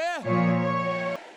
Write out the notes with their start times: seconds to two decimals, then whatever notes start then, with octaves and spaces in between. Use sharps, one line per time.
0.24 A#2 F3 C#5
0.58 C#5